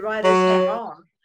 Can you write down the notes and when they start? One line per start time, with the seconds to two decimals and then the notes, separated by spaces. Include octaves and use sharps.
0.24 F#3